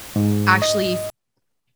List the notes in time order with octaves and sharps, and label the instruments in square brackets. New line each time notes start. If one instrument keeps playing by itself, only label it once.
[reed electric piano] G#2
D#5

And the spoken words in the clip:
actually